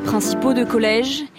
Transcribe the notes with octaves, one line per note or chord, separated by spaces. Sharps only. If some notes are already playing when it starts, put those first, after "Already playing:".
Already playing: G2
F3 A3
D2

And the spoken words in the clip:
principaux de collège